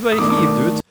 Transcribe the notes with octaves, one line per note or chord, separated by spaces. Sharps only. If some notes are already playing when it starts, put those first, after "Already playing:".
D#6
D#3 A3 D4 D6
D6